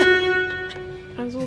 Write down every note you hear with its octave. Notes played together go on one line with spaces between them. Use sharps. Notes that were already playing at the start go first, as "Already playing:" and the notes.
Already playing: F#4